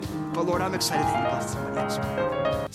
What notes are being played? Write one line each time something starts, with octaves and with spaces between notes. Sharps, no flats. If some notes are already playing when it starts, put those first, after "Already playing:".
Already playing: G#1 G2
D#3
G#1
C2
A#2
G5
C2 G#5
G#5
A#2 F5
D#5
C#2
C#3
C#2 D#5
C#3
D#2 C5
C#5
C#3
D#5